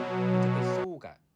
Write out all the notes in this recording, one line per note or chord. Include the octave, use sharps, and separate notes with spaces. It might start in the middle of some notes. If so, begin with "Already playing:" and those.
Already playing: B2 F#3